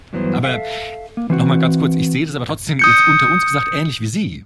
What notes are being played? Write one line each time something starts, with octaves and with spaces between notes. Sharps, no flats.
G2 E3 F#3 B3 C5
A4 A#4 E5 F5
A#3
E3 C4 F#4
D#6 G6 C#7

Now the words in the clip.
Aber Nochmal ganz kurz, ich sehe das aber trotzdem jetzt unter uns gesagt ähnlich wie Sie,